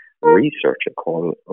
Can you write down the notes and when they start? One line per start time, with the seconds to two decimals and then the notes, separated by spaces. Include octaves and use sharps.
0.25 A#4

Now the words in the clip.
researcher called